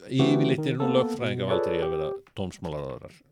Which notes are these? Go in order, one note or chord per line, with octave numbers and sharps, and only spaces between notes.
D3 E3 A3 C4 F#4 G4
D#3
A#3 B3 A4
B2
F4 G#4 A4 B4 C#5 D5
G4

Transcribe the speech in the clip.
yfirleitt er nú lögfræðinga valdir í að vera dómsmálaráðar